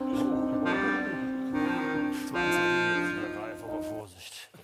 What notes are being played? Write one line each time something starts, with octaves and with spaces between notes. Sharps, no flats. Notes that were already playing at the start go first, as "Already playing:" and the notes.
Already playing: C4 D4
D4
D#4
D4
F3
G3
C4
D#3 D4
F3
D#3
D4
F3 F4
D#4
F4
D4
D#4
D#4